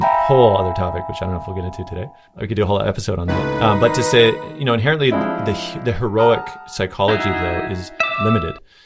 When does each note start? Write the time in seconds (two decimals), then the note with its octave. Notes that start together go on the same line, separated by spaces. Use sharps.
0.01 E5 F5 G5 G#5 A#5 B5
3.28 C#2 A2 C3 D#4 B4
3.85 D#3
5.11 F3 G#3 C4 D4 E4 D#5
6.18 F#5 A5 A#5 D#6 F6
7.08 D#4 E4 F#4 G#4 E5
8.00 E5 D6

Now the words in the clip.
whole other topic, which I don't know if we'll get into today. I could do a whole episode on that. Um, but to say, you know, inherently the the heroic psychology though is limited.